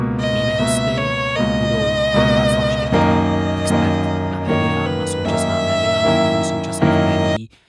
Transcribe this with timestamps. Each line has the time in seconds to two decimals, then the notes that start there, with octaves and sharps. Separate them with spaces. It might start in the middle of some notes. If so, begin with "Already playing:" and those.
Already playing: C#2 B2 A#3
0.20 D#5
0.58 C#2 B2 A#3 E5
0.98 C#5
1.36 C#2 B2 A#3 D#5
2.14 C#2 B2 A#3
2.92 F#2 D#3 A#3 D#4 D#5
3.70 F#2 D#3 A#3 D#4
4.47 F#2 D#3 A#3 D#4 C#5
4.87 B4
5.25 F#2 D#3 A#3 D#4 E5
6.03 F#2 D#3 A#3 E4
6.81 F#2 D#3 A#3 E4 D#5